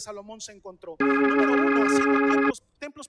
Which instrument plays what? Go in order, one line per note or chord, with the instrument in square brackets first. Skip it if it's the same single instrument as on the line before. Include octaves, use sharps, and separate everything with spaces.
[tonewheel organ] C#4 G#4